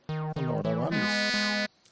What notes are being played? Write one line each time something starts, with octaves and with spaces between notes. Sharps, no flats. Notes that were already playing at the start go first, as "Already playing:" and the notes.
D#3
D#3
E3
G#3 B3
G#3